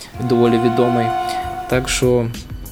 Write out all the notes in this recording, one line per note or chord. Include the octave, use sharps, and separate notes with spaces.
F4 F#5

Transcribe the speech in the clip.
доволі відомий. Так що,